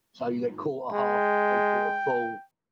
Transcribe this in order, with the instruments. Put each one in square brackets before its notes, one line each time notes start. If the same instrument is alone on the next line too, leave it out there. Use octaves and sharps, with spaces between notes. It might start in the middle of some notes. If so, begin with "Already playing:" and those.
[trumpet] G#3 [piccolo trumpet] G5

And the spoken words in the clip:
So you get quarter half, three quarter full,